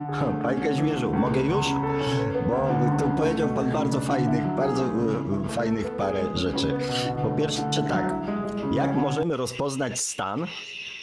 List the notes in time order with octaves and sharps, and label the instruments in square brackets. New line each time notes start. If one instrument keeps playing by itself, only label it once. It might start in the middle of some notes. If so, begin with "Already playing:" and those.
Already playing: [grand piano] D3
G#4
A3
C#4
D3
E3
A3
C#2
C#3
E2
C#3
A4
C#4
B4
B3
D2
D3
C#2
C#3
A3
B2
A3
C#3
D4
D3
E4
F#3
G#4
A3
C#3
E3
E4
A3
A4
B3
G#4
G#3
C#4
C#3
B3
B2
D3
A3
A3
D3
E4
F#3
E4
G#3
G#3
C#3
C#4
D3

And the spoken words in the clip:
Panie Kazimierzu, mogę już? Bo tu powiedział pan bardzo fajnych, bardzo e, fajnych parę rzeczy. Po pierwsze tak, jak możemy rozpoznać stan,